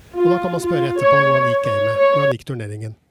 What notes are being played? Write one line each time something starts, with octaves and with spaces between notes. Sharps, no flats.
F4
F4
C#5
C#5
C#5